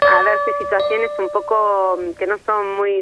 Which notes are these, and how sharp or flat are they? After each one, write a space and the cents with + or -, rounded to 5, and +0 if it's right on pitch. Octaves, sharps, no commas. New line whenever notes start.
D5 -35
D5 +10